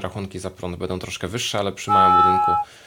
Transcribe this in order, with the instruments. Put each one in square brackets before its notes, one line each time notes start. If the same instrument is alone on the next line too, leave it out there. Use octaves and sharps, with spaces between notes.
[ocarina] G#5 [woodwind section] E6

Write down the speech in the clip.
rachunki za prąd będą troszkę wyższe, ale przy małym budynku